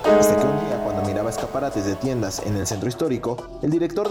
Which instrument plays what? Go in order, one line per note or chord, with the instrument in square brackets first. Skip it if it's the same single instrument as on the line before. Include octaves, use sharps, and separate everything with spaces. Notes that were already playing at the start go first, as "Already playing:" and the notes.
[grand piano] G#3 A3 D#4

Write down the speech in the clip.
hasta que un día cuando miraba escaparates de tiendas en el centro histórico, el director